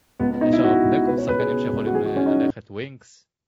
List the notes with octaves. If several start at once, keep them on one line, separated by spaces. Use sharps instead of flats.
C#2 B3
B3
B2 D#4
E4
B2 F#4
C#2
B2 B4
C#5
C#2 B4
G#4
B2
C#2
F#4
E3 G#4
F#4
E3 C#4
D#4